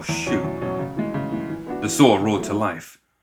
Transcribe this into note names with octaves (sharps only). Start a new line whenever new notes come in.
E2
B2 F#3 C#4
E2
B2 F#3 C#4
C#3
E3 G#3
C#3
E3 G#3
E3
B3 D4 F#4
E3
B3 D4 F#4
C#3
F#3 A3 E4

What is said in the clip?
shoot. The saw roared to life,